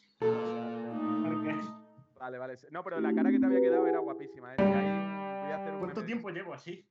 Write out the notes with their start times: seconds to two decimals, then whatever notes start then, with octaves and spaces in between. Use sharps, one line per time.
0.22 A#2 A4
0.92 A3 D#4
2.94 A3 C#4 D4 E4 F#4 G4
3.13 C4
3.48 F#4 G4 B4 A#5
3.68 E4 G4 G#4 F#5 G#5
4.58 G3